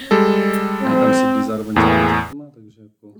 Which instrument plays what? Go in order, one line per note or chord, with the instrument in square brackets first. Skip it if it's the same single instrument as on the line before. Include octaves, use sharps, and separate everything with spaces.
[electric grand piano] G3 G#3 A4
[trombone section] C4
[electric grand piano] E2 A2 [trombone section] A#3 B3 G#4